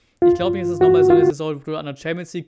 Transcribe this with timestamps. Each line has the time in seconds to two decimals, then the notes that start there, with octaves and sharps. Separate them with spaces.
0.22 F4
0.81 F#4
1.10 F4